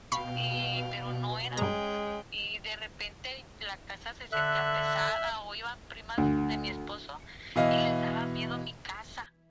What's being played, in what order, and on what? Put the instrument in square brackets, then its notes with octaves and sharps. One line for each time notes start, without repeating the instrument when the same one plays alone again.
[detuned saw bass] B2 [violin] F5 G5 [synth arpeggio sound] B5 C#6 C7
[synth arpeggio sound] G2 A#5 [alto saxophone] G#3 [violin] C#4 G5
[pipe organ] D3 F#6 [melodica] E5
[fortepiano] D2
[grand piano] B2 E3 D#5 F5